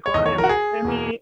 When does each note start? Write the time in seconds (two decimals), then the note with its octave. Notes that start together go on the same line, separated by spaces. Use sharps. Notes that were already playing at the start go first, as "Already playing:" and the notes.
0.06 C#5
0.14 F#1 E2 D#3 D#5
0.26 C#5
0.38 A#4
0.44 F#4
0.49 G#4
0.84 E2 B2 A#3